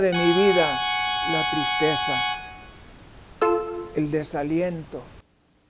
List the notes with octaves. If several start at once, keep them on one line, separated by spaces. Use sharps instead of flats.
F#5 G#5 C#6
F4 A4 E6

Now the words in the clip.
de mi vida la tristeza, el desaliento,